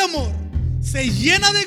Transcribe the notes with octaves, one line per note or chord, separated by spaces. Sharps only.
D#2 G3
E1 D2
C2 C3
C#3 G#3
D3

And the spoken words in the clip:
amor, se llena de